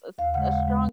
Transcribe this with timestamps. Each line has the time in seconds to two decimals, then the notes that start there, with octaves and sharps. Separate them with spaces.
0.18 D#2 F5
0.34 C#3 G#3 F#5
0.51 D#2 F5
0.66 C#3 G#3